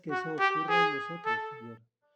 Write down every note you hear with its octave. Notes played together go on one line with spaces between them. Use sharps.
F#4
G4
G#4
A4